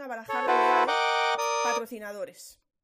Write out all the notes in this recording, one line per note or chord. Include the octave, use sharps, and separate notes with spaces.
A4 C#5
E4 F#4 A4 B4 C5
A#4 D#5 F#5 G5 D6
A#4 D5 D#6